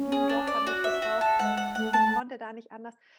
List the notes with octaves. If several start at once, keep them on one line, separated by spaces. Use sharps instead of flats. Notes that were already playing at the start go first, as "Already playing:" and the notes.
Already playing: C#4
G#4
D4
D5
F#4
E5
F#4
A4
G#3 F#5
F#5
A3 F#5
A5
A3